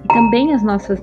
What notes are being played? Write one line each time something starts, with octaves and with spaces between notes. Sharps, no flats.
A#5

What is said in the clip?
e também as nossas